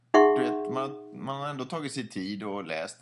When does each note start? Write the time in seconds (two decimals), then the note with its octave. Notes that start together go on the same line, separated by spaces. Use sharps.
0.14 D#4 G#4 E5 F#5 C6 C#6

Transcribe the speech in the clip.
du vet, man, man har ändå tagit sig tid och läst.